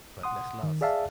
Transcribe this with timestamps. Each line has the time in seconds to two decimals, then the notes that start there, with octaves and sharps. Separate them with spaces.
0.23 F#5 C6 D#6
0.63 D#3
0.81 G#4 D5 E5 F5 A5